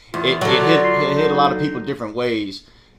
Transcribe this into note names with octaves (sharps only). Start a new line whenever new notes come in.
E2 F4
D3 F#3
C6
D#4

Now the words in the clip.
It it hit it hit a lot of people different ways.